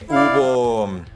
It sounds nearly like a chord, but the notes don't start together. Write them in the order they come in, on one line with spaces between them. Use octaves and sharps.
E4 F5 D5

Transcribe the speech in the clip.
Hubo